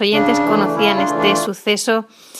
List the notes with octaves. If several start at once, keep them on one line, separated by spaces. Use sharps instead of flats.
C#3 D4
E3 A3
C#3 C#4 E4
D4 F4
E3 A3
D4 F4